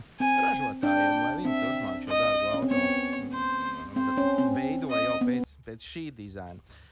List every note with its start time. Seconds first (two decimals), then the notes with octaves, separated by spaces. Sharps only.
0.20 C4 G#5
0.83 D4 G5
1.45 C4 E5
2.08 D#5
2.54 C#4
2.62 C4
2.71 B3 C#5
3.33 C5
3.96 C4 C5
4.17 C#4
4.38 C4
4.90 D#5
5.21 B3